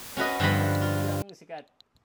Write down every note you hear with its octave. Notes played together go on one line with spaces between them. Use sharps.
C#4 F#4 B4 D#5
G2 D3 F3 D#5 B5
F4